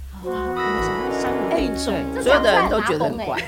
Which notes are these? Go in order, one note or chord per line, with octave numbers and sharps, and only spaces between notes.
F#4 C5
D3 E3 A#4 B5 D#6 E6 A#6
C#4 D#5
C2
D#5 C6